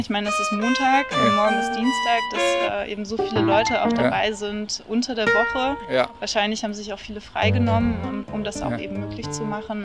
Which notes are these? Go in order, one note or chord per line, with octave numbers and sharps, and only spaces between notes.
D#5
C5
D5
A#3 G5
B5
F4 C#5
G4
A2
A5
C7
A#3
A#4
G2
G2
F2
C4
D2
D4
G#2
D3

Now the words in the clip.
Ich meine, es ist Montag, ja. morgen ist Dienstag, dass äh, eben so viele Leute auch dabei ja. sind unter der Woche. Ja. Wahrscheinlich haben sich auch viele freigenommen, um, um das auch eben möglich zu machen.